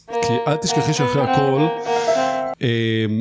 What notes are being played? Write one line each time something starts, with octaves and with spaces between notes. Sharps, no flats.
A#3
A#3 F#5
B3
G5
C4 F#5
A#3
A#3 F#5
F5
E5
C4 F5